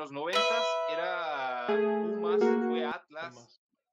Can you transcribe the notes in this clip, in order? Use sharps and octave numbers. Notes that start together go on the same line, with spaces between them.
B4 E5
A3 G#4
A#3 F#4